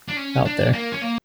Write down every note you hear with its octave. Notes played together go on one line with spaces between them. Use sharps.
D4
C#4
D4
A#3
C#4
A#3